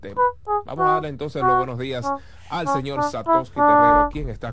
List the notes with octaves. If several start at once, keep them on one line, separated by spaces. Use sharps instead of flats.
B4
G#4
F#4
F#4
C#4
C#4
D4
E4
D4